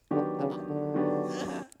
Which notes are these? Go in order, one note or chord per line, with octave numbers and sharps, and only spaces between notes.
D3 D#3 F#3 B3 D4 G4
C#3
D3
D#3 F#3 B3 D4 G4